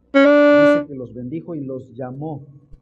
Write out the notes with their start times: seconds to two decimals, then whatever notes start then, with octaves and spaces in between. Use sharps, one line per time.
0.15 C#4
0.25 D4